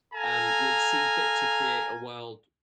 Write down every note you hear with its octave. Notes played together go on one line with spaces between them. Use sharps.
A4 F5 G#5 A#5